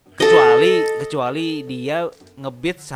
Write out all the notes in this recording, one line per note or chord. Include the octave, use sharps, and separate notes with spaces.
A4 D#5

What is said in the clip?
Kecuali kecuali dia ngebit